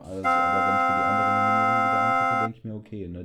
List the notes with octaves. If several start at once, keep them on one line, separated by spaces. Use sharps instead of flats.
C4 F5